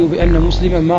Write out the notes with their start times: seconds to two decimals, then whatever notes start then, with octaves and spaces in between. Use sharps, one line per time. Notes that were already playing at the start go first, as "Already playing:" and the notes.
0.22 F#1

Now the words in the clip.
بأن مسلما ما